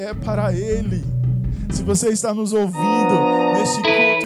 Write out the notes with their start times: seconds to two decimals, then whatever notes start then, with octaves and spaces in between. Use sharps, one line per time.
0.13 G#1
0.25 B1
0.48 F#2
0.72 G3
0.85 A#2
1.03 B2
1.23 B1
1.44 A#1
1.56 G#3
1.70 F2
2.75 F3 B3 D4 A#5 D#6
3.85 E4 A4 B4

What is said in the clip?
é para Ele. Se você está nos ouvindo nesse culto